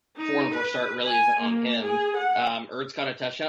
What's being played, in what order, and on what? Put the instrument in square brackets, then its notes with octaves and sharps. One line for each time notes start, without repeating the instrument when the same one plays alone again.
[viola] D#4
B4
G#5
A#3
G#4
F#5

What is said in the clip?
four and four start really isn't on him. Um, Ertz got a touchdown.